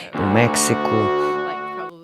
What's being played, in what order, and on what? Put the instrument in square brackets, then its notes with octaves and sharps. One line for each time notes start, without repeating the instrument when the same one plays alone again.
[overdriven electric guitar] D2 [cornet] F#4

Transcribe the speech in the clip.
u Meksiku.